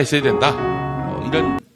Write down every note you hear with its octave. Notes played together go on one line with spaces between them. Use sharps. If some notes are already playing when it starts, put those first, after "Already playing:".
B1 A#2 F#3 G#4
C#2 C#3 F#3 F#4
F2 D#3 F#3
F#1 F#2 C#3 F#3 F#4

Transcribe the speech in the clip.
있어야 된다. 뭐 이런